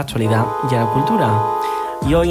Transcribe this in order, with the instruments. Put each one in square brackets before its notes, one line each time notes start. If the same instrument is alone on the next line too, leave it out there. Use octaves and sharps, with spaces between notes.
[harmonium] F4 G#4 A4 B4 D#5